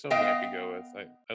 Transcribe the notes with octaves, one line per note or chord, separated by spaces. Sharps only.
B3 D#5 F5 G5